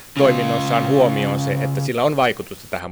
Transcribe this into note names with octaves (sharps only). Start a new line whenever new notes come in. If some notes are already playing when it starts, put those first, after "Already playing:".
C#3 F4